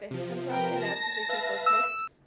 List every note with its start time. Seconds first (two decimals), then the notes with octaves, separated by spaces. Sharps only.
0.11 C3 F3
0.49 A#4 B4 G5
0.80 A5 A#6
1.29 B4 E5 F5
1.66 E6